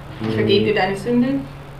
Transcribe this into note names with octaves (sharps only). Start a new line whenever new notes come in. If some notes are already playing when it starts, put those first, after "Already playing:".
A2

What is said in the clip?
Ich vergebe dir deine Sünde.